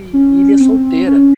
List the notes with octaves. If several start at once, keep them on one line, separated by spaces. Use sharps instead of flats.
C#4
C4
C#4